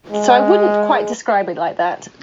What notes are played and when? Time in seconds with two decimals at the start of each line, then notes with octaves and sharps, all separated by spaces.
0.11 G#3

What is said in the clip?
So I wouldn't quite describe it like that.